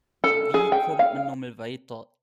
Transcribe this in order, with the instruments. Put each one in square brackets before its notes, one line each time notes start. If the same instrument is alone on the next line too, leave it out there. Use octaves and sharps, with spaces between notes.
[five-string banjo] A4
G#4
G5
F5